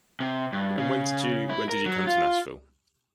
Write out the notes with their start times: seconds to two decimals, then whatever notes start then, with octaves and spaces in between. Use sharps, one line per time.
0.20 C3
0.53 G2
0.78 C#3
1.49 E4
1.69 A#4
1.86 F#3
2.07 F4